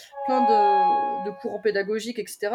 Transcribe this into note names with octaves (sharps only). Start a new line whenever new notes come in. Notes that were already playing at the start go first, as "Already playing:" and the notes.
C#5 G#5